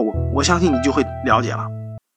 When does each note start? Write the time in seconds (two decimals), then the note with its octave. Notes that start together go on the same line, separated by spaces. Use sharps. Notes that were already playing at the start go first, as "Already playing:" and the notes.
Already playing: E5
0.14 E2 B2
0.67 G5
0.73 E5
1.32 A2